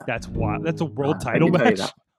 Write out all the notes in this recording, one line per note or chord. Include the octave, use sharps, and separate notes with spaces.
F2
F#2
G#2 D#3 G#3 B3
D#3 F#3 A#3